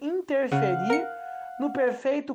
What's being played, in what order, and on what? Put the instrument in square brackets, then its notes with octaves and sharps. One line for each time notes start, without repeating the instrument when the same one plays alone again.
[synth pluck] C#3 [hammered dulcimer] F5 F#5
[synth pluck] A#4 C#7